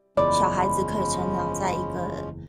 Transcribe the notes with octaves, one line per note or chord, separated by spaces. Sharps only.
F#1 E2 F3 G#3 C#4 D5 B5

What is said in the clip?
小孩子可以成长在一个